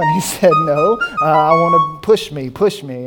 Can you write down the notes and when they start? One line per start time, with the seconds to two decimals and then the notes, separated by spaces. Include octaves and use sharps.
0.01 A#5
0.51 D#6
0.76 D#6
1.01 F6
1.17 D#6
1.34 B5
1.50 C#6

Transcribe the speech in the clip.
And he said, No, uh, I want to push me, push me.